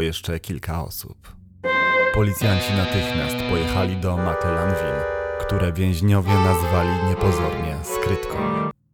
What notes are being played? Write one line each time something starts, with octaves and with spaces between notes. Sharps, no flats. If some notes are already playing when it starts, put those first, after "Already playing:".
C5
B3 D#5
G4 G#4 A#4 B4 D5 G5
G#3 G4 A4
G#4 A4 C5
F3 F#3 G#3 F4 G4 A4
F#4 A4 B4 C#5
D#3 F3 G3 A3